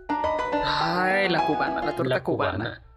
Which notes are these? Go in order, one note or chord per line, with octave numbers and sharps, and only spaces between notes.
D4 A#5
D#5 B5
B4 B5
D4 A5
D#5
G4
D#3
B3
F#3
E4 G#5
B3
E4
F4